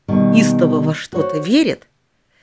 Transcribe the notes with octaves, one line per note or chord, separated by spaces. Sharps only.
B2 D#3 G3
F#4 C5 C#5